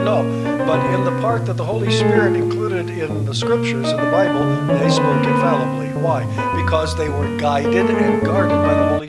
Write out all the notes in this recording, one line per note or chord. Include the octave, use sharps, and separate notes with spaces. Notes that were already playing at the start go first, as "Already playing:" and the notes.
Already playing: A#2 A#3 C#4 A#4 C#5
B2 D4 D5
C3 C4 C5
C3 B3 B4
C3
A#2
A#2
A3 A4
G#3 G#4
A2 F3 F4
G#2
G#2
A2
A#2
B2 A#3 A#4
D#4 D#5
D4 D5
D4 D5
C3 D4 D5
C#3
D3
E3 C#4 C#5
E3 C4 C5
D#3
B3 B4
D3
A#3 A#4
B3 B4
C4 C5
D3
A#2
G#2
B3 B4
F#2
F2
E2
F2
F#2
G2 A#3 A#4
A#3 A#4
A3 A4
G#3 G#4
G#2 A3 A4
G2
G#2 C#4 C#5
D4 D5
F#2 D4 D5
D#4 D#5
D4 D5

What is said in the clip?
No. But in the part that the Holy Spirit included in the scriptures, in the Bible, they spoke infallibly. Why? Because they were guided and guarded by the Holy